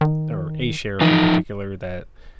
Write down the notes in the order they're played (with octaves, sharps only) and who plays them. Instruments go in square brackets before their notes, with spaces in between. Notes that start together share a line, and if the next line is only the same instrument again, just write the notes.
[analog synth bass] D#3
[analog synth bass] E3 [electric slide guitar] F3 D#4